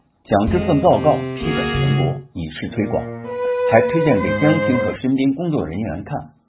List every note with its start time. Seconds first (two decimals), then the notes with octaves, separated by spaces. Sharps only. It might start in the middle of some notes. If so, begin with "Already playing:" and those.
0.47 F2 G#3
0.87 C3
1.41 D2 A#3 F#4 G#4
1.73 C#3 G3
2.71 A#2
3.29 B4
4.20 G#2 C5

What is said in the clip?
将这份报告批转全国，以示推广，还推荐给江青和身边工作人员看。